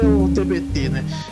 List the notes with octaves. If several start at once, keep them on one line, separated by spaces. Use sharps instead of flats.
D2 D3 E3 F3 C#4
C#4
A1 F#2
D#3 G3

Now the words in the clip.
o TBT, né?